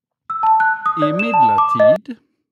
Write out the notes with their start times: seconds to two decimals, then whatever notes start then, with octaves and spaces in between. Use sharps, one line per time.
0.30 E6
0.43 A5
0.60 F#6
0.86 D#6
1.02 D5
1.19 E7
1.34 A5
1.58 D6
1.80 D#5